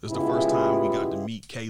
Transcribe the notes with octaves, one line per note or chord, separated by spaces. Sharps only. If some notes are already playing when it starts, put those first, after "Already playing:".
C#3 G#3 B3 E4 F4 G4